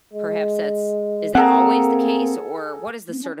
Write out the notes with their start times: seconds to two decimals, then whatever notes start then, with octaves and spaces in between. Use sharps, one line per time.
0.14 G#3
1.35 A#3 C4 G#4 A4 F#5 A#5